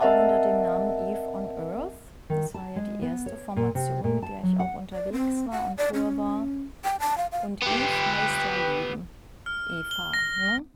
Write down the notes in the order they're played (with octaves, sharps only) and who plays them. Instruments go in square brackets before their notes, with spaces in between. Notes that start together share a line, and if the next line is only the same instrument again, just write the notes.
[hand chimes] C4 A#4 D#5 E5 F#5 A5
[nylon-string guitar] D#3
A5
G#3
B3
C#5
A#2
C3
A#2
A5
F#3
F#5
[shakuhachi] D5
C4
F#5
D5
C#4
G5
A5
F5
F5
[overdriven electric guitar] B3 G4 [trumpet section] B4 G5
[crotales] F6
G7
A#6